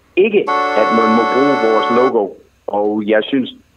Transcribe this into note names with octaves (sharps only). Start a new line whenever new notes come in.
D4 F#4 A4 C#5